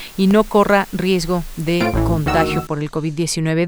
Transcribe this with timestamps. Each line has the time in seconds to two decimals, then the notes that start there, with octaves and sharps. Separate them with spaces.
1.80 A2 A3 C4 F4 D7
1.93 A1 A2 E3
2.26 D2 D#3 F#4 E6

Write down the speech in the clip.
y no corra riesgo de contagio por el COVID-19.